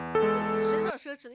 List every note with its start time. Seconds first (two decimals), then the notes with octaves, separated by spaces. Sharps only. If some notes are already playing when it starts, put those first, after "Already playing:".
Already playing: E2
0.15 A4
0.22 G#3